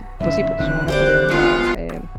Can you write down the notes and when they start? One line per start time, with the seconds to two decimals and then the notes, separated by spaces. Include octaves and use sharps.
0.20 F2 C#3 E5
0.60 D3 C4 F#6
0.88 G4 C5 D5
1.28 E3 G#3 B3 F4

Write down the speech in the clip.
pues sí, porque son una pareja eh,